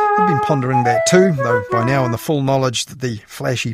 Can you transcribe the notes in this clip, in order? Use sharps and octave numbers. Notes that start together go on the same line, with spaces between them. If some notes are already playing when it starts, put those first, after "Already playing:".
Already playing: G#4
G#5
F#5
E5
C#5
B4
F#4
E4